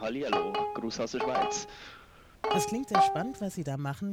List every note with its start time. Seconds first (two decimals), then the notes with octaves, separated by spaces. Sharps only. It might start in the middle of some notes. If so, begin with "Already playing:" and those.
0.33 G#4
0.54 G#4
1.20 A4
1.35 G4
1.42 G#4
2.44 A4
2.51 G#4
2.95 G4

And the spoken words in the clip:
Hallihallo. Gruß aus der Schweiz. Das klingt sehr spannend, was Sie da machen.